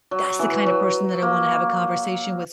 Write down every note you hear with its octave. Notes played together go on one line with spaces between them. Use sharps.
F#3
E3
F#3
A#3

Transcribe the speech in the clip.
That's the kind of person that I want to have a conversation with.